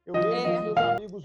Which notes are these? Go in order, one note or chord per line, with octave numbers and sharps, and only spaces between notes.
F3 D#5
F3 D#5
A#2 F5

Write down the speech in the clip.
Eu vejo é, que os meus amigos